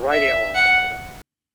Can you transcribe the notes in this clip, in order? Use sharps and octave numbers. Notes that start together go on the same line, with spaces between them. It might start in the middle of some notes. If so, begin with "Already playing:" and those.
E5
F#5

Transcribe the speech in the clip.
radio operator,